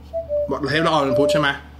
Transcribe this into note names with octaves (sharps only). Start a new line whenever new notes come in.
E5
D5
E5
D5